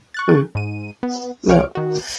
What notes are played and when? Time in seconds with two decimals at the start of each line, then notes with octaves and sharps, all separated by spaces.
0.14 C#6 F#6 A6
0.55 G#2 D#7
1.03 B3
1.48 C2 G3 C#5 C#6 F6 D7
1.75 D#3 F#4